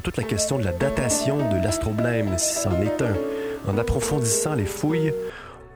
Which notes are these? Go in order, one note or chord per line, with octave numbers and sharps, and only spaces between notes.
A3
D#5
C#5
C5
A3 C#5
A#3
D#5
D4
E5
D#4 E5
E4
E4 D#5
D5
E4 E5
D#5
E4 D5
F4 D#5
D#4 D5
D4 A#4
C#4 A4
B4
B3 A#4
A3
G#3
G3
F#3 A#4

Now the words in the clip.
toute la question de la datation de l'astroblème, si c'en est un. En approfondissant les fouilles,